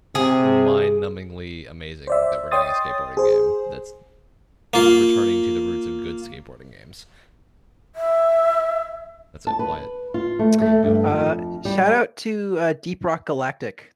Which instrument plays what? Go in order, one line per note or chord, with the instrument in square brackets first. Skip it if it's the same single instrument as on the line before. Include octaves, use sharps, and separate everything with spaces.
[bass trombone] C3 [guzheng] G#4
[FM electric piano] C5 D5 E5
C#5 D#5 G5 C6 D#6 A6
G#4 C5
[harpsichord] A#3 F4
[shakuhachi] E5
[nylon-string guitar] A5
B4
F4
A3
A3
G2
F2
G3